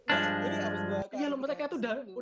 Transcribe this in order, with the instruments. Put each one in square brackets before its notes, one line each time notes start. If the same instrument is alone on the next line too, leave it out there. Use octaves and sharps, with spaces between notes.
[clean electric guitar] G2 F3 G#3 D4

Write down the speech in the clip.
Ini ini harus gua Iya lo mereka tuh udah dulu.